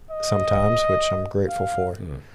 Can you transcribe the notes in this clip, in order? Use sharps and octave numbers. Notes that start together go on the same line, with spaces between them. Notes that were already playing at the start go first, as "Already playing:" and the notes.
D#5
F5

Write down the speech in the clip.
sometimes, which I'm grateful for.